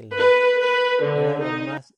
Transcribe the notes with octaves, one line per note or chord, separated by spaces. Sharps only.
B4
B4
D3
D#4